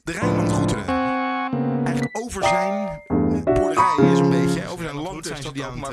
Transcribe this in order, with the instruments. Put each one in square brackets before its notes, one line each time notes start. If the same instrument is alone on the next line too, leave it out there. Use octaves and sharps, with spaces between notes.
[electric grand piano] C#2 B4 C6 [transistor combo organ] A2 F3 D4
[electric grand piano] C4 [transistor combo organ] F#5 G#5 C#6
[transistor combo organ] C#3 A#3 B3
[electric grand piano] B6
[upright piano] D5 E5 G5 A#5 D#6 C7
E2 G2 A3
D4 F#4 E5
A#5 B5 C#6 D#6
C#3 F3